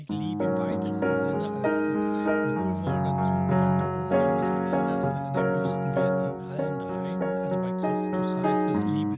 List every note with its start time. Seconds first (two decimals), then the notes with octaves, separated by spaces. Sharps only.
0.09 G#2
0.40 F#3 C#4 A#4 C#5
0.71 G#2
1.02 F#3 C#4 A#4 C#5
1.33 G#3
1.64 D#4 A#4 D#5
1.95 G#3
2.25 D#4 A#4 D#5
2.56 F#2
2.87 C#3 F#3
3.18 F#2
3.49 C#3 F#3
3.80 F#3
4.11 A#3 C#4 G#4 C#5
4.42 F#3
4.73 A#3 C#4 G#4 C#5
5.03 C#3
5.34 F#3 C#4 A#4 C#5
5.65 C#3
5.96 F#3 C#4 A#4 C#5
6.27 F#3
6.58 C#4 A#4 C#5
6.89 F#3
7.20 C#4 A#4 C#5
7.51 F#3
7.82 D#4 G#4 D#5
8.13 F#3
8.43 D#4 G#4 D#5
8.74 G#2